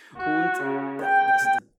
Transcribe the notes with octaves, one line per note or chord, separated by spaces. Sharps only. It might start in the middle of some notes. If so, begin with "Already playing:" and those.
F#4
C#3
G5